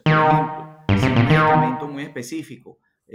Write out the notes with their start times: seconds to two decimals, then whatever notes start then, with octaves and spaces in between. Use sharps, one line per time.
0.06 D#3
0.89 G2
1.02 C3
1.16 A#2
1.30 D#3